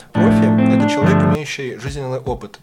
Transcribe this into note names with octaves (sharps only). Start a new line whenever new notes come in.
A2 F3 A3 D4
C4
D4
G2 D3 F3 A3